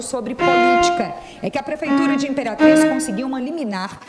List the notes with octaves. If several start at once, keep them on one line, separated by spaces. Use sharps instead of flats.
F4
C#4
D#4